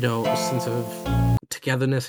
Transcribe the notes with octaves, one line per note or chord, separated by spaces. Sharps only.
F3 A3 B5
A#1 C#4